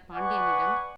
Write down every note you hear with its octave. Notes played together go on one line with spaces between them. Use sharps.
B4 D5 F#5 G#5 C#6